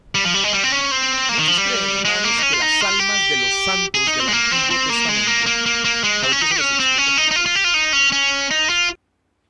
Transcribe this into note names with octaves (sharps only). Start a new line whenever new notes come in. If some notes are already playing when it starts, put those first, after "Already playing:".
G3
F3
G3
G#3
G3
C4
C#4
C4
A#3
D#3
F3
G3
G#3
A#3
D#4
C#4
F4
D#4
F4
G4
G#4
D#4
C4
G#3
A#3
C4
C4
A#3
G#3
A#3
A#3
A#3
A#3
G#3
C4
C#4
D#4
G4
C#4
C4
C#4
D#4
D#4
F4
F4
G4
F4
D#4
C#4
C#4
D#4
F4